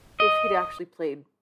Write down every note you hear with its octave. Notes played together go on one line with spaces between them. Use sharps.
D#5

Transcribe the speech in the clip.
if he'd actually played